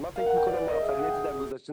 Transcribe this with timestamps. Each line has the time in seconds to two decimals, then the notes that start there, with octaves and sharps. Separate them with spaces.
0.16 A#4 F5
0.26 F#5
0.37 G5
0.47 B4 D5
0.58 B4 D5
0.68 A#4 D#5
0.79 G#4 E5
0.88 F5
0.99 F#5
1.10 G5